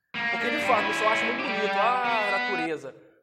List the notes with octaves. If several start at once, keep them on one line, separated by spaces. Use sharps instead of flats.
A#3
D4
G2 G3
C#4 E4
G3 G4
B3